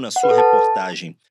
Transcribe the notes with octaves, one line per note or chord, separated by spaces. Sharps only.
F#5
B4
A4
A5